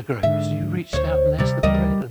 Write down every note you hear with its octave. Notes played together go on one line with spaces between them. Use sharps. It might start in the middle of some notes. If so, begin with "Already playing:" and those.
G#2 D3 E5
D2 C5 C#5
C3 G3
D2 C#3 E3 G3 A#4 D#5